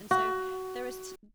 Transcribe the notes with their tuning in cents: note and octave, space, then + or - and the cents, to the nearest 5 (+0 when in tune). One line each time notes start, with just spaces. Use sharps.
F#4 +20